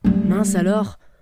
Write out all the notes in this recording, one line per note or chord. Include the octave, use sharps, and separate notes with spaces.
G3 A3